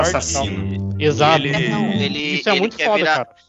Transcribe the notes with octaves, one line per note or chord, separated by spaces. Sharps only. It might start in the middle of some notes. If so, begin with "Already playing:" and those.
Already playing: E2
G2
A2
D3
D3
D3
E3
A3
A3
G3
A2